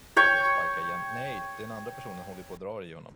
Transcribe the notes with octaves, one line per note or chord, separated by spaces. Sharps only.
C#5 G5 C#6